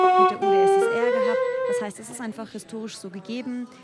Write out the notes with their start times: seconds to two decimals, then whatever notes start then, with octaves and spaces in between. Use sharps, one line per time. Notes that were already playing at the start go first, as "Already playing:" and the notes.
Already playing: F#4
0.42 G4
0.81 A#4
1.01 B4
1.12 C5
1.22 B4
1.33 C5
1.42 B4
1.53 C5
1.64 B4